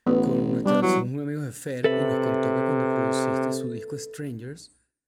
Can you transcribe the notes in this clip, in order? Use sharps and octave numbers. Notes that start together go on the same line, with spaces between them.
A1 B3
G3 B3 D4
E3 F#3
C3 A4 B4 E5